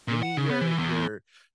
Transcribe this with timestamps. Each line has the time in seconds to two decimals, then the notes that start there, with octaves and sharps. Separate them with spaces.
0.08 A#2
0.23 F#5
0.37 C#3
0.50 B3
0.61 E3
0.79 E2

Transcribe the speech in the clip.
Give me your your